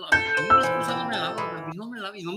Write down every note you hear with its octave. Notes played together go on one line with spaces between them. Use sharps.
A4 G6
C5
E6
E3
C4
A4
E3